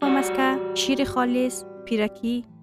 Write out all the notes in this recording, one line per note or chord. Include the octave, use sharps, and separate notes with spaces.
G3 F#4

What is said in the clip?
و مسکه شیر خالص پیرکی